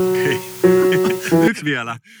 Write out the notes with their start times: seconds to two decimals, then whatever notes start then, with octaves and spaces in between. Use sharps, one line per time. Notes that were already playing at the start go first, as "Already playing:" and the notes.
Already playing: F#3
0.64 F#3
1.31 E3